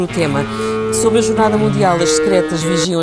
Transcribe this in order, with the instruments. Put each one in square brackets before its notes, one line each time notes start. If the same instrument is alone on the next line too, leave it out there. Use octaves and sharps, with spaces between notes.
[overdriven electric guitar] A#2
A2
[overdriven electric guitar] G#2 [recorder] G#4
[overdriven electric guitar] A2 [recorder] G#4
[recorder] A4
[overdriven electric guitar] G#2
C#3
D3
[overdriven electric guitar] D#3 [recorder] A#4
[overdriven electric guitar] D#3 [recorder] B4